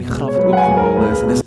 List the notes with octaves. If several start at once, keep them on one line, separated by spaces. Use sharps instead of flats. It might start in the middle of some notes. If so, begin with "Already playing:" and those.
Already playing: B2
G#3
C#5
F#3 B4
F#5
G#5
C#2
A#4
C#2 B4
B2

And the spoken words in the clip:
die graf wat oopgerol is en dis